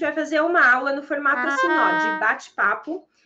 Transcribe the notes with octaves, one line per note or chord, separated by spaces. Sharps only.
B3
C#4
C5
D#4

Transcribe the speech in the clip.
vai fazer uma aula no formato assim, ó, de bate-papo.